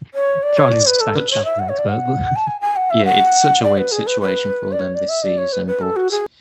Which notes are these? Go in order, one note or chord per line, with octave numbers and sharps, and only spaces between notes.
C#5
D5
C#5
D5
B4
A4
B4
C#5
E5
F#5
C#5
D5
F#5
A5
G#5
G#5
F#5
E5
F#5
D5
B4
G#4
B4
B4
D5
C#5
D5
E5
D5
C#5
B4
B4
A4
F#4
G#4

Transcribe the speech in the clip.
trying to It's sound such- an expert, but Yeah, it's such a weird situation for them this season, but